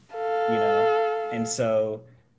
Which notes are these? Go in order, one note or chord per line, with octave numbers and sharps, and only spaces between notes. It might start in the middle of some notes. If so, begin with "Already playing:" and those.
A4 F5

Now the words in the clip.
you know. And so